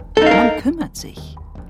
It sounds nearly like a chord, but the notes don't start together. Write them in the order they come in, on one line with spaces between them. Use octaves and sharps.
A4 D#4 F5 A#4